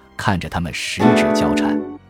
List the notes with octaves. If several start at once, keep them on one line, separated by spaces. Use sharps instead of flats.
A3 B3 D4 F#4 G#4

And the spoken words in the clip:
看着他们十指交缠。